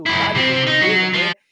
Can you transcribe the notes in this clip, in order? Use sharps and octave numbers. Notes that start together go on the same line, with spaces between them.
F#2 E4
C3 C4
D#4
F#3
F3